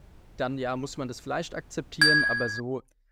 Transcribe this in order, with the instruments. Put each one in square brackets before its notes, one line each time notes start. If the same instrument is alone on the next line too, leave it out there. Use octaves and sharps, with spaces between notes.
[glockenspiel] G#6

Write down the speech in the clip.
Dann ja, muss man das vielleicht akzeptieren, aber so